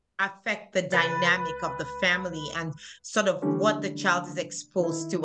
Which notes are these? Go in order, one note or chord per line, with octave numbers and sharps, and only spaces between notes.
C#3 B4 A6
C#2
D3 E3 G3 A3 C#4 D4
D#3 E4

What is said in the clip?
affect the dynamic of the family and sort of what the child is exposed to